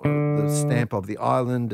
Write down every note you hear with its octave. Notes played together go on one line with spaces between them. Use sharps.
D3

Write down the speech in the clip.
the stamp of the island,